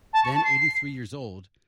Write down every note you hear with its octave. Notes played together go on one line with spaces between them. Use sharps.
A5
C#6
A5
C7